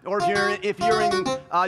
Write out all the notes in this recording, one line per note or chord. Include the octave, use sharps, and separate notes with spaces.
F4
F#4
F4
F#4
F4
F#4
C4